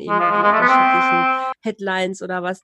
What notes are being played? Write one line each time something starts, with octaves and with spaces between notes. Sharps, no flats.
G#3
F3
G#3
G#3
A3
B3
C4